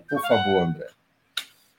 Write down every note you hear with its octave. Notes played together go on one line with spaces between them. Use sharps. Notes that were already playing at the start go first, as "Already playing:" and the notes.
G6
C#6
F5
F#5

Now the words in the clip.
Por favor, André.